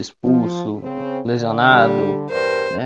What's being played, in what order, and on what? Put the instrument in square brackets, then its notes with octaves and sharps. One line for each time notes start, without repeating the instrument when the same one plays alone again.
[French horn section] F3
C#3 C4
D3
[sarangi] G3
[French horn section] E2 G2 A#4 [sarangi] C5